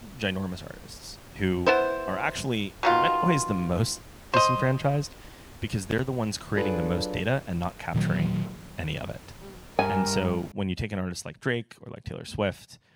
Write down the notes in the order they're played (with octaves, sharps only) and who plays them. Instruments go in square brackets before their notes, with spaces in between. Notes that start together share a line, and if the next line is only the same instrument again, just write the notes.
[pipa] B3 E4 C5
B2 D#3 F4
C5 D#5
[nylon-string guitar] F#3 D4 F4 G#4 A4 B4
[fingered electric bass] A#2 D#3 F3 F#3
[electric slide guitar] G2 [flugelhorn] A#4 [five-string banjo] G#5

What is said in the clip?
ginormous artists who are actually, in many ways, the most disenfranchised because they're the ones creating the most data and not capturing any of it. Mm. And so when you take an artist like Drake or like Taylor Swift,